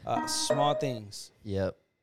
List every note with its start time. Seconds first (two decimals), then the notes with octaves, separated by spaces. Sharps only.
0.16 D#4
0.50 D#5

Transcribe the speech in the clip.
Uh, small things Yep.